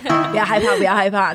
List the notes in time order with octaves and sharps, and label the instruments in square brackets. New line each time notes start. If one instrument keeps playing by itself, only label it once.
[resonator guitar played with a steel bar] D#3 E4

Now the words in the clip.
不要害怕，不要害怕。